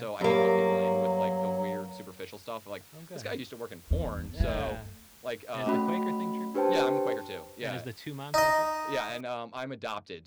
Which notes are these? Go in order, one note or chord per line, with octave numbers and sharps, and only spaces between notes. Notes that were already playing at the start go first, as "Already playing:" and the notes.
G2 F#3 A#3
E2
A3
A3 C#4 F#4 B5
D4 G4 B4 C5 G5 A5
D#4 D#5